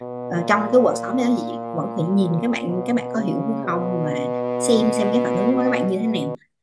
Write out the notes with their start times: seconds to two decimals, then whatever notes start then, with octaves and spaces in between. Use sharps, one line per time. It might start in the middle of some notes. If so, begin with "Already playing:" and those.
Already playing: B2
0.31 A#2
2.69 B2
3.16 C#3
3.64 B2
5.53 B2
6.00 B2